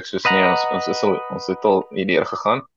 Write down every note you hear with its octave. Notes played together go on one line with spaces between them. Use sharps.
B4 D#5 F#5 A#5